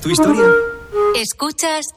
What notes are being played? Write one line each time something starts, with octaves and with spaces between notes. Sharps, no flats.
F4
D#4
D4
A#4
G#4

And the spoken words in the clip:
tu historia? Escuchas